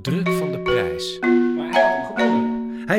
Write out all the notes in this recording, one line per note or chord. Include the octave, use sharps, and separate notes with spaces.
F3
F#4 D#5
F#4 B4
B3 F4
C#5 E5 F#5 G#5 A#5
A3 A#3 F#4 D5 A#5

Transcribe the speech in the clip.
druk van de prijs. Maar hij had hem gewonnen. Hij